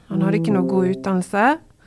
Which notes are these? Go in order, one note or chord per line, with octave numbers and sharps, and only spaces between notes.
E3
C3